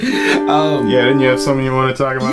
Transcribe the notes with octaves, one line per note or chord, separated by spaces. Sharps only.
D4 G4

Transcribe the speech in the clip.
um, yeah, didn't you have something you want to talk about?